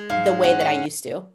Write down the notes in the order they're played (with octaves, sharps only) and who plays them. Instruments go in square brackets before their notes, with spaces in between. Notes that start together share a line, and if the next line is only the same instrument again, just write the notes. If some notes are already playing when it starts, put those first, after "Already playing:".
Already playing: [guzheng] G#3
[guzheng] G#2 [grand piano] F5
[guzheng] G#3
[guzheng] C#4 [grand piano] F#5
[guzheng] C#4